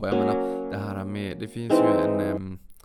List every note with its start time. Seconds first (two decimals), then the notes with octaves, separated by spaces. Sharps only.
0.12 F#3 A#3 C#4
1.70 E3 G#3 C4 D#4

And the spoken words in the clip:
Och jag menar, det här med, det finns ju en ehm,